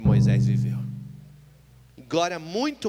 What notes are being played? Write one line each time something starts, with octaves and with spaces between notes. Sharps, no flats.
B2 D3 G3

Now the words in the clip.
Moisés viveu. Glória muito